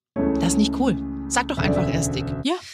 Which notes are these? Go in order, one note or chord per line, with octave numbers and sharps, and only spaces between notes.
C#2 C#3 E3 A3 C#5
E1 D2 C#3 E5
D5
E5